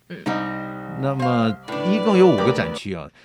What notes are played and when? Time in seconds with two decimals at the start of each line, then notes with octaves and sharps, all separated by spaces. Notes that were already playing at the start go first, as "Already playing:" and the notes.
0.26 C2 G3 C4 D#4 D#5
1.19 C5 F5
1.68 A2 D4 B4 D5
2.38 D2 G4 A#4 D6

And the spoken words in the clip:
嗯，那么一共有五个展区啊，